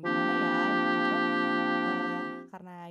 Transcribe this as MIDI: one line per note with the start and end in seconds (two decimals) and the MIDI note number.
0.04 2.45 53
0.04 2.45 58
0.04 2.45 60
0.04 2.45 62
0.04 2.45 67